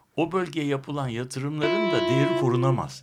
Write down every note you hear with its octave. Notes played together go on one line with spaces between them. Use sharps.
E4 F4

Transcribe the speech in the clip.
o bölgeye yapılan yatırımların da değeri korunamaz.